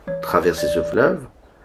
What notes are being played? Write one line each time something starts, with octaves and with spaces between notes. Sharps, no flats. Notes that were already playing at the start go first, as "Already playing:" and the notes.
E3 C#5
D5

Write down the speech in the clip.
traverser ce fleuve,